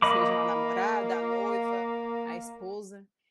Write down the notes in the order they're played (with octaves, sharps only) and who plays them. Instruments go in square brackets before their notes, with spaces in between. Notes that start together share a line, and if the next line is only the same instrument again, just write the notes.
[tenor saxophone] A#3 [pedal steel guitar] D#5 B5 D6